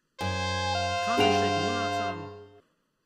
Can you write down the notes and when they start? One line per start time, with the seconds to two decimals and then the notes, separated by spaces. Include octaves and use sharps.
0.21 F#2 C5 G#5
0.75 F5
1.17 G2 G#4 F#5 G5 F7